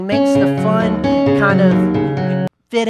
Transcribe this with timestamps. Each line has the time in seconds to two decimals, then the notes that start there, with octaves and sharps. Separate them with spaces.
0.12 C#4
0.35 C#3
0.57 F#3
0.80 D#2
1.04 C#4
1.26 C#3
1.50 F#3
1.71 D#2
1.94 C#3
2.17 F#3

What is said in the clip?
makes the fun kind of fit